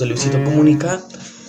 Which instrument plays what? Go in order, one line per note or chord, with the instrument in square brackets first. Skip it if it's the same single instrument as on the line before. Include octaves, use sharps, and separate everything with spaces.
[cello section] C#3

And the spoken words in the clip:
de Luisito Comunica,